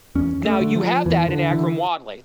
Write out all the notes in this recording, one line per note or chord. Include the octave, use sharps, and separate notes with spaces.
E2 C#4
A3
D3
F3
E2 E3
D3
D3 E3